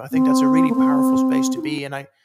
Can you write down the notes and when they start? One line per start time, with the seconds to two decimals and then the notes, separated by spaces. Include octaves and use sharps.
0.12 C4
0.69 A#3
0.75 C4
1.57 F4
1.62 D#4